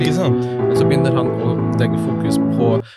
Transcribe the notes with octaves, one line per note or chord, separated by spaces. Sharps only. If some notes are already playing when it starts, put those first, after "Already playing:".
Already playing: B2 F#4
B2
A2 G4
E3
A2
E3
A2 A3
E3
A2 B3
E3
A2
E3
A2 C#4
E3
B2 G4